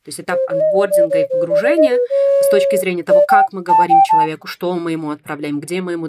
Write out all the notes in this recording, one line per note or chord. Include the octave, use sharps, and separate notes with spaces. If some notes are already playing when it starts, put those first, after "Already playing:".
C5
C#5
D#5
D5
D5
C#5
C5
D5
D5
D#5
B4
C#5
D5
G5
A5
G5
A5